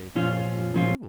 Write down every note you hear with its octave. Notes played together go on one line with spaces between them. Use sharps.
A#2 F3 C#4 F4
A#2 F3 C#4 F4